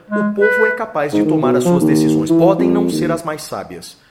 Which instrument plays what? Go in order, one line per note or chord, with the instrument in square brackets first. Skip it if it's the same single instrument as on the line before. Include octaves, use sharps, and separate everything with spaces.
[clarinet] G#3
B4
[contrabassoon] G#2
D#3
B2
F3
D#2
E3
F2
D#2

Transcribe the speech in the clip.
o povo é capaz de tomar as suas decisões. Podem não ser as mais sábias,